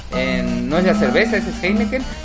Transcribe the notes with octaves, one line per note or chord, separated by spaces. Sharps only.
F#3
G#3
G#3
A#3
G#3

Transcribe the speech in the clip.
no es la cerveza, ese es Heineken,